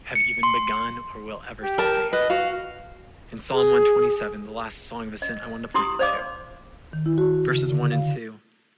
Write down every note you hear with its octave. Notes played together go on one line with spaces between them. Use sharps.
C#7
C6
G4
A#4 A5
B4 D#5
F#4 F5
G#4
D#5
E4 G4 C6 D#6
C5 D5 D#5 F5 D6
D#3
E4
F#4
C#3
D3
F5